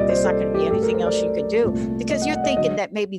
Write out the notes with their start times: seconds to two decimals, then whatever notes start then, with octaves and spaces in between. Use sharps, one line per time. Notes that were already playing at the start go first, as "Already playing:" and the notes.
Already playing: C2 A#2 G3 D5 D#5
0.09 C5
0.24 A4
0.54 G4
0.71 F#2 F#3 A3 A4
0.82 A#4
0.94 C5
1.06 D5
1.63 C2 A#2 A3
2.10 D#5
2.22 F#5
2.34 F#5
2.44 D#5
2.57 D3 F#3 D#5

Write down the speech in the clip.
There's not going to be anything else you could do because you're thinking that maybe